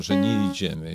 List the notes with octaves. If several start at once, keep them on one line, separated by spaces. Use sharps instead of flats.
C#4